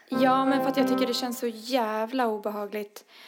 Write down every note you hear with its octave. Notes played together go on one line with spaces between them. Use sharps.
C3 E3 G3 C4
A2 E3 G3 C4
C3 G3 C4